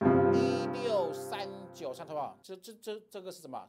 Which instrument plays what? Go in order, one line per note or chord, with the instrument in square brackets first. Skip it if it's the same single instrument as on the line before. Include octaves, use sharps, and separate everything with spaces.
[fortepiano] G2 C3 F3